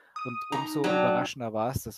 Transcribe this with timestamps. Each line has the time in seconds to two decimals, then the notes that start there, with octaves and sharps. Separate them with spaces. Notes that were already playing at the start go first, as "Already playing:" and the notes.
0.16 D#6 D#7
0.52 D#4 A#5
0.84 F#3 D4 G5